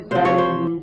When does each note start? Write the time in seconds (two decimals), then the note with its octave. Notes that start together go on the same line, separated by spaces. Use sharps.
0.11 C3 F3 C5
0.25 C#5
0.38 C5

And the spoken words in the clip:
isaanii hin